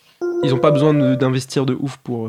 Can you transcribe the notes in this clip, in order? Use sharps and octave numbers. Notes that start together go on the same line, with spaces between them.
F4
F4
B4
F4
D5